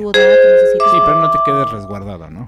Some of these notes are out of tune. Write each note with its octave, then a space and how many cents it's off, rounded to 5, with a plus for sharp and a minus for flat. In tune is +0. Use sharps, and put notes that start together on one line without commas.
G#4 +0 C5 +0
E5 +0 D6 +0